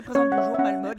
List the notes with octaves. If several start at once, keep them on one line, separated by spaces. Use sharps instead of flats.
C#4 C#5
F#5
C#5 E5
E5
C#4 F#5